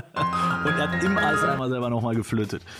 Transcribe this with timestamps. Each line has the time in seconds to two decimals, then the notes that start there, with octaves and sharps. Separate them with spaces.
0.16 F2 C6
0.33 D#6
0.42 F2
0.50 F6
0.67 F2 G#6
0.93 F3 A#6
1.06 F6
1.17 G#3 G#6
1.29 F6
1.34 D#6
1.42 F3 D#5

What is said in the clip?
Und er hat im Eiseimer selber nochmal geflötet.